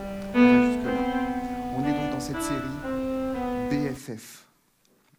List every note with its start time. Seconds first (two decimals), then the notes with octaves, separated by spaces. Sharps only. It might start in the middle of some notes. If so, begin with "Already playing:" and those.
Already playing: G3
0.34 A3 B3
0.85 B3 C4
1.84 D4
2.34 D4 E4
2.83 C4
3.34 B3